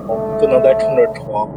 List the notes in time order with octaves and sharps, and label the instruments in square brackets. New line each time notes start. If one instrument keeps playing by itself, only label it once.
[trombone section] A3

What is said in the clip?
不能再冲着床。